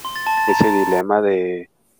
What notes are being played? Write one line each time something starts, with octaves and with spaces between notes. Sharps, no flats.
C6
A6
A5
A6
A#5